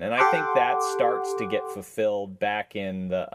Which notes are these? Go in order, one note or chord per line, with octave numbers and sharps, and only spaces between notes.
G4 A4 F#5 G5 C6 D6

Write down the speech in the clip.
And I think that starts to get fulfilled back in the.